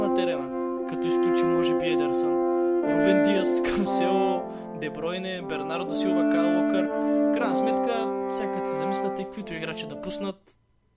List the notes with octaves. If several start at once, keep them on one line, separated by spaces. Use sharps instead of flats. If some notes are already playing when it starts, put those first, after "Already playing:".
Already playing: C4 F4
C4 F4
C4 F4
C4 F4
A3 D4
C4 F4
G3 C4
F3 A3
G3 C4
A3 D4
A3 D4
G3 C4
G3 C4
F3 A3
A3 D4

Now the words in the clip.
на терена, като изключи може би Едерсън. Рубен Диас, Кансело, Дебройне, Бернардо Силва, Кайл Локър. Крайна сметка, всяка се замисля, те каквито играчи да пуснат,